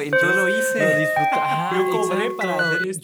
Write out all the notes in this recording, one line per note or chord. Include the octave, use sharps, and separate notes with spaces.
C5
D#5
G5
C6
F#4
B6
F#6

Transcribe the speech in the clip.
Entonces, yo lo hice. Lo disfruté. Ajá, Yo cobré para hacer esto.